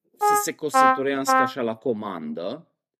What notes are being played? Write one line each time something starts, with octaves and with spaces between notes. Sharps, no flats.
G#4
C4
C4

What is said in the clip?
să se căsătorească așa la comandă,